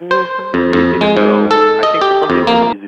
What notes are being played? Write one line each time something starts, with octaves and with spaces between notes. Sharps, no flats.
C5
F2
F2
G#3
G#2
A4
D#5
G4
F2
A#3